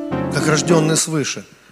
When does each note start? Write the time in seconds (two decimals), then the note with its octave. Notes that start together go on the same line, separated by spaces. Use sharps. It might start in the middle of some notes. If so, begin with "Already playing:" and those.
Already playing: D4 E4
0.11 F2 C#3 F#3 A3 C4
0.40 D#4 F4
0.69 G#3 C#4 F#4 B4